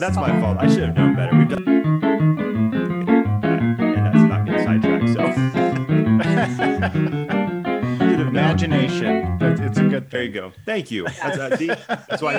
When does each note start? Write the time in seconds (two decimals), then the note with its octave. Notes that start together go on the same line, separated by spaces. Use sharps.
0.08 F#2
0.26 D3 F3 A3
0.44 F#2
0.62 C#3 E3 A3
0.79 E2
0.97 C#3 F3 G#3 C#4
1.14 C3
1.32 D#3 F#3 A#3
1.49 F#3
1.67 A3 C#4 F4
1.84 D#3
2.02 G#3 C#4 E4 A4
2.20 D#3
2.37 G#3 B3 D4
2.55 A2
2.72 F3 G#3 C4
2.90 F3
3.07 A#3 C#4 F4 A4
3.25 G#2
3.43 E3 G#3 C#4 F4
3.60 A#2
3.79 F#3 A#3 D#4
3.96 G#2
4.13 E3 A3 D4 G4
4.31 G#2
4.48 F3 G#3 B3 D#4
4.66 A2
4.83 F3 G#3 C#4
5.01 A#2
5.19 F#3 B3 E4
5.37 C3
5.54 F3 G#3 C4 F4
5.72 C3
5.89 D#3 F#3 A3
6.06 A2
6.24 E3 G3
6.42 B2
6.59 G#3 C#4 F#4
6.77 F#2
6.94 D#3 F#3
7.12 D3
7.30 G3 A#3 D4
7.47 F3
7.65 G#3 C4 F4
7.83 B2
8.00 F#3 A3 C#4 F#4
8.17 C3
8.35 D#3 F#3
8.52 F#2
8.70 D3 F#3 B3 D4
8.88 F3
9.05 A3 D4 F#4
9.23 F2
9.41 C3 E3 G#3
9.58 G#2
9.76 D#3 G3 B3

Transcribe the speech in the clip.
that's my fault. fault. I should have known better. We've done that, and that's not get sidetracked. So should have known. imagination that's it's a good There thing you go. Thank you. That's, uh, see, that's why